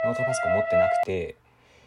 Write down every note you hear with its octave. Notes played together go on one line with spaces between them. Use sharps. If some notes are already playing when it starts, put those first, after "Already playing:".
Already playing: E5
F5
E5
E5
F5